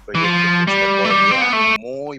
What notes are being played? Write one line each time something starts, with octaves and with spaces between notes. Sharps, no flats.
E3
F3
G3
A3
G3
C4
B3
A3